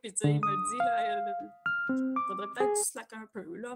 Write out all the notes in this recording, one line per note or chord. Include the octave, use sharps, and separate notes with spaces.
D3
D#6
F5
F6
C4
D6
G#4